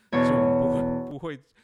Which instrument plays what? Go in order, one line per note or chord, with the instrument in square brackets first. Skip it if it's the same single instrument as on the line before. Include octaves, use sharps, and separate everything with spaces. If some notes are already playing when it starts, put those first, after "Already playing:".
[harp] E2 B2 C#5